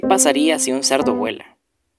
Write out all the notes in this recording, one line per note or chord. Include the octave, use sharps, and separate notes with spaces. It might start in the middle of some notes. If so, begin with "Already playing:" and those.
C4
B3